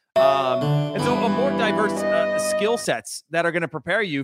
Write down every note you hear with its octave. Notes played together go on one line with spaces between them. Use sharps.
F#3 E5
D3
G2 E3 B3
D#5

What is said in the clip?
Um, and so, a more diverse uh, skill sets that are going to prepare you